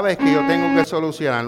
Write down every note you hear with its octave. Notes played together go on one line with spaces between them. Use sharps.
C#4